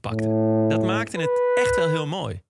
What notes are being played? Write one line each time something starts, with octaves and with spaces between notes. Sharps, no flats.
A2
B4